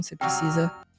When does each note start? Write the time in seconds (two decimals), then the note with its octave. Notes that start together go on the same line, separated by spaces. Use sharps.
0.21 C3 F#3 G3 F#5 G5 F6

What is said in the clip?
Você precisa